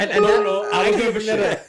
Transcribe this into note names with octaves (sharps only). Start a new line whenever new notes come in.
G#4 D#6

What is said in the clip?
and- and no that- no I i, was gonna gave a bring shit up.